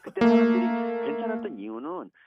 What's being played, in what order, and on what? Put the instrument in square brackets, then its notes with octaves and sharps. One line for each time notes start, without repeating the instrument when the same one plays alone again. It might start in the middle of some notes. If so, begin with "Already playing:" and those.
[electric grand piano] A3 A#3